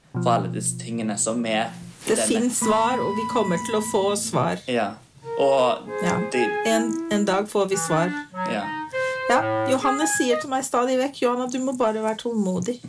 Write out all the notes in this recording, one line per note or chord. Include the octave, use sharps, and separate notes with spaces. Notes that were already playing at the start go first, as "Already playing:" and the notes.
B2 F3
E2 A2 A#3 B5
A#4
G#4 C5
G#4 G#5
E4
E3
D4
F#3
D#4
C5
A2
G#4
G#5
D#5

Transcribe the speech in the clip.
for alle disse tingene som er Det fins svar, og vi kommer til å få svar. Ja. Og Ja. de, En, en dag får vi svar. ja. Ja, Johannes sier til meg stadig vekk Johanna, du må bare være tålmodig.